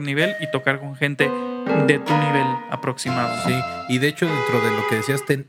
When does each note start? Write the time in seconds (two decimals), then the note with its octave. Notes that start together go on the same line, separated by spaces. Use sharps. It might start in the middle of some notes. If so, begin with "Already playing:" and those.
0.19 D#5
1.19 B3 C5
1.66 G3 A3 C4 G#4 A#4
2.06 A#3 B3 D4 A#4
3.06 D3 F3 F4 E5 F5 E6
3.37 F2
4.24 G4 G#4 B4